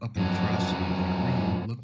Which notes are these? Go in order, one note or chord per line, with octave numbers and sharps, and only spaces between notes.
F2 F#3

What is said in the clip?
upward thrust and you like really looked